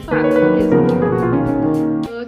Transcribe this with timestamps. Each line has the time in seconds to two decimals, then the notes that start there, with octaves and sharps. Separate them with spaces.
0.11 D#3 A#3 B4
0.24 C#5
0.36 B4
0.42 D#3 F#3 A#3
0.72 C#3 F3 B3 A#4
0.87 B4
1.02 B2 A#3 G#4
1.12 F#4
1.23 F4
1.32 D#3 C#4
1.36 A#3
1.48 C#4
1.63 D#3 A#3